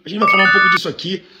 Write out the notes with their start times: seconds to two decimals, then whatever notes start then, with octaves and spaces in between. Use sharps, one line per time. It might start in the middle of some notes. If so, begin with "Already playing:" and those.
0.22 D6
0.28 C#7
0.34 D#6
0.39 A6
0.45 F#6